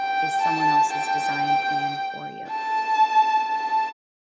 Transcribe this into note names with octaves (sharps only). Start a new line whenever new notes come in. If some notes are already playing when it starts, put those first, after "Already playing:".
Already playing: G5
A5
G5
G5
A5
A5